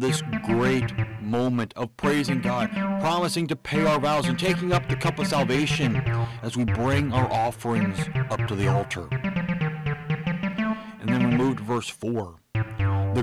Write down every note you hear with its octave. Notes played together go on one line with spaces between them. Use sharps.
D#3
A3
G3
G3
A#2
A2
G3
F3
G3
A3
G3
G3
F3
F3
C3
C3
D3
G3
F3
D3
D3
D#3
C3
A#2
G2
G2
A2
F3
G3
D#3
C3
A#2
C3
C3
G3
F3
F3
D#3
D3
D#3
F3
G3
A3
G3
G3
D#3
A2
G2